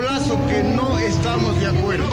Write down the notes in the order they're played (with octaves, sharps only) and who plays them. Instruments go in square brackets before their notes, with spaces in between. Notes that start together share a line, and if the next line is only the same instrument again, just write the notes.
[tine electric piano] C#2 C#4
D4
B2 C#4
B3
C#2 B3
C4
B2
C#2 E4
C#3 E3
C#2 F4
C#3 E3
C#2 F#4